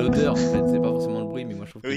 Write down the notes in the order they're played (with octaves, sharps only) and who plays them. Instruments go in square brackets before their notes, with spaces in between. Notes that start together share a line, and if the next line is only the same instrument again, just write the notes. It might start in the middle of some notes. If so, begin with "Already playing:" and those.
Already playing: [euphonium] E3
[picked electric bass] B3
A3
B3
B3